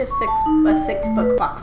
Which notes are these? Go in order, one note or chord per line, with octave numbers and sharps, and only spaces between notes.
C#6
A5
D#4
G5
D5
A3
B4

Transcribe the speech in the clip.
has six a six book box